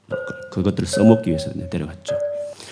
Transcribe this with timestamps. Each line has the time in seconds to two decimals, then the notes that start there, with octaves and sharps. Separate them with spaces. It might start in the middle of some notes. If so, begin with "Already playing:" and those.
0.12 C5
0.93 C#5
2.08 D5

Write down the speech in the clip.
그것들을 써먹기 위해서 데려갔죠.